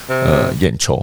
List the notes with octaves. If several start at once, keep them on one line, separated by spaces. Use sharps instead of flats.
C3
C3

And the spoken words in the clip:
呃眼球。